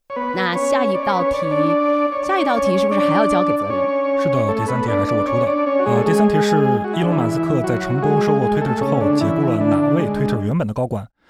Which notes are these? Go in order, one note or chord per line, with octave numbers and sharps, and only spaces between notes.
C#5
B3 B4
C#4 C#5
D5
C#5
B4
C#4 C#5
D5
C#5
D4 D5
C#5
D5
C#5
D5
C#4 C#5
D4 D5
D5
C#4 C#5
A3 A4
B3 B4
D4 D5
D4 D5
C#4 C#5
D4 D5
C#4 C#5
F#4
G#3 G#4
A4
G#3 G#4
F#4
E4
D4
E3 E4
F#3 F#4
F#4
G#3 G#4
G#3 G#4
A3 A4
C#3 C#4
D3 D4
E3 E4
D3 D4
G#3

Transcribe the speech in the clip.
那下一道题，下一道题是不是还要交给泽林？是的，第三题还是我出的。呃，第三题是伊隆马斯克在成功收购 Twitter 之后，解雇了哪位 Twitter 原本的高管